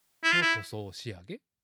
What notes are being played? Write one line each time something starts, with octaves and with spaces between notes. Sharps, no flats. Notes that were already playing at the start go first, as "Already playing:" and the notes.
E4
F4
E4